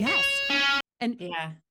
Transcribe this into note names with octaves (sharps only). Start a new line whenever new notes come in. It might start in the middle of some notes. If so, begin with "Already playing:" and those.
C#5
C#4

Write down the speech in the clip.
Yes. And yeah,